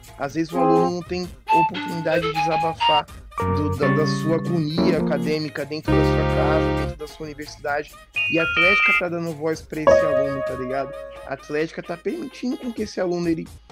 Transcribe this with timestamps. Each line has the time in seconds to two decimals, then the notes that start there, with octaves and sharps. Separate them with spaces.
0.54 C4 G#4
1.48 A5
1.75 D4
2.10 C5
2.22 A4
2.35 G#5
2.50 G#5
2.80 A#5
3.38 F#2 A#4 D6
3.82 C#3 G3 C#6 A6
4.78 E3 G3 A3 A#3 C#4 E4
4.98 F3 A#3
5.88 C#2 F3 D#4 G4
8.16 D#7 F7
8.40 F6
8.56 D#6 A#6 D7 E7 G7
8.82 C7 E7
9.87 C#5 D#5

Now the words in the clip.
Às vezes o aluno não tem oportunidade de desabafar do, da, da, sua agonia acadêmica dentro da sua casa, dentro da sua universidade. E a Atlética tá dando voz para esse aluno, tá ligado? A Atlética tá permitindo com que esse aluno ele